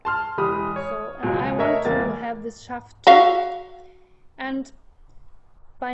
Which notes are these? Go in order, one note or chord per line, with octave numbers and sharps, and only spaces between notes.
A5 C6 F6
E1 G4 B5 D#6
C#5
C#2 B2 F#3 G#3
A3 A#4 C#5 D#5 E5
E1 A#3 A#4 A6
F#4 E5 F5